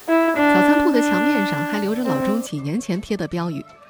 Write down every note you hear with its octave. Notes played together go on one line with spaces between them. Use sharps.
E4
D4
D4
C4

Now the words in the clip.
早餐铺的墙面上还留着老钟几年前贴的标语，